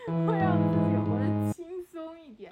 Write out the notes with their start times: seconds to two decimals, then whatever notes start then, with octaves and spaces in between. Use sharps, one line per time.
0.08 E3
0.40 G#2
0.73 G#2
1.06 G#2